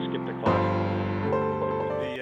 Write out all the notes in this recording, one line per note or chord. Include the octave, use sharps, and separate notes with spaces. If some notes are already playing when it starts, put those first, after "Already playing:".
Already playing: C2 C3 F3 A4
G1 G2 F3 C5
D2 D3 G3 A4
C5
A4
A4
C5
A4
C5
A4 D5